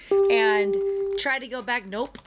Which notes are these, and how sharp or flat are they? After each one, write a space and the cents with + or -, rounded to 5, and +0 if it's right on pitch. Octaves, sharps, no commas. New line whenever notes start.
G4 +10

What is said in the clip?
and tried to go back. Nope.